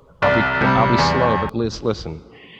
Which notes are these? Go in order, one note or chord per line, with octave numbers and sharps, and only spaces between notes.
C2 D5
C3 G3
E2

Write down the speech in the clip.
I'll be, I'll be slow, but listen.